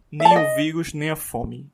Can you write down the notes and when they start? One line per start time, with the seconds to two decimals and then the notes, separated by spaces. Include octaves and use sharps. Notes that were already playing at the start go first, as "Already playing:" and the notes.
0.20 E5
0.25 A5
0.31 D5
0.36 D#5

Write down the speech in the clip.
Nem o vírus, nem a fome.